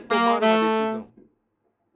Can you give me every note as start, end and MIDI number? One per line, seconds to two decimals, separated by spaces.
0.11 0.33 58
0.42 0.96 57